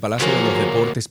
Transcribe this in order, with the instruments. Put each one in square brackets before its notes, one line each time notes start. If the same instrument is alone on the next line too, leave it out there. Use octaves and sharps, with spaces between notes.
[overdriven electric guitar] D2 A#3 [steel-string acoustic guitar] F3 F#3 G#4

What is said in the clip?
Palacio de los Deportes